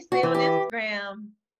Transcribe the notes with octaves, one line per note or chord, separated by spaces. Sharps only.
F#4
E3
G4